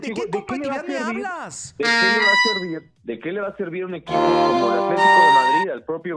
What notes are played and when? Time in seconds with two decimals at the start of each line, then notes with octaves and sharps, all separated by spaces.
1.83 A#3
2.20 B5
4.09 D#2 F4
4.58 G3
4.98 A#5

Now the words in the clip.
¿De qué competitividad me hablas? ¿De qué le va a servir? ¿De qué le va a servir un equipo como el Atlético de Madrid, al propio